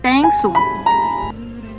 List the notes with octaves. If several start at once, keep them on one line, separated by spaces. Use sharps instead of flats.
G#5
B5
A#5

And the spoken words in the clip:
Tae-sung.